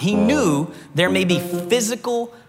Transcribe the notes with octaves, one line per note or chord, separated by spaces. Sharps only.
F2
F#2
F3
F3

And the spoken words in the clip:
He knew there may be physical